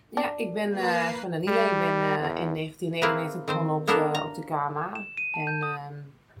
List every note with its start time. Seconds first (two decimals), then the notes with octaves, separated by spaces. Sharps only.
0.17 D4
0.70 A#3 B4 C7
1.48 G3
2.19 E2
3.02 A#3 C4 E4 G#4 A#4 B4
3.48 D#3 C4 C5
3.87 A#3 B3 D4 A4 A#4
4.15 A#5
4.95 E7
5.17 D#7
5.34 A5
5.47 G6
5.63 D#6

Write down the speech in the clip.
Ja, ik ben uh, Gwen Daniele. Ik ben in 1999 begonnen op de, op de KMA. En